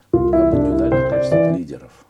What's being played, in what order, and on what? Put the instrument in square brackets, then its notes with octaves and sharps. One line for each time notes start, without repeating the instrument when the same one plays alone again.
[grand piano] C2 F4
E4
C2 D4
E4
C3 C5
D5
E3 D5